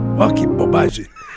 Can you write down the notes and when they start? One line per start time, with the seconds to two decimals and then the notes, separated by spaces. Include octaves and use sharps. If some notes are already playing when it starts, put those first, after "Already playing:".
Already playing: A#1 A#2 G#3 C4
0.18 C#4
0.26 D#4
0.42 F4
0.50 G1 G2 G3 G4
0.59 F4